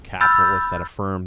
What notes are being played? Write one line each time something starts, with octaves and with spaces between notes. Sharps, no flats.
B5 E6 F6 G6 A6